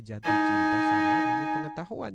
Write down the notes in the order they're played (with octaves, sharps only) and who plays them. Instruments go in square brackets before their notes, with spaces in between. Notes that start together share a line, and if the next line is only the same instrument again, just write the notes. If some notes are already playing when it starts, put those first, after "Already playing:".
[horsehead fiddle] D#4 G#5